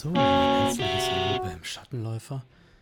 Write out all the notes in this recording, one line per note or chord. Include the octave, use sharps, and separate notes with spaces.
A#3 C#4 F#4
F#4 G4 E5